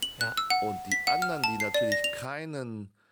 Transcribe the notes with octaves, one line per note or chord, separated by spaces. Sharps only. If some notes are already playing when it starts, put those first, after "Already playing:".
F#7
F#6
E6
F#5
B6
F#5
F6
A5
C7
D5
A#6
F7